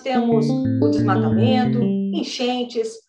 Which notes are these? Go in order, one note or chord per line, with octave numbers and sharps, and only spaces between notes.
A#3
D3
C4
A2
D4
A#2
A3
A2
A3
C3
G3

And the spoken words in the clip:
temos o desmatamento, enchentes,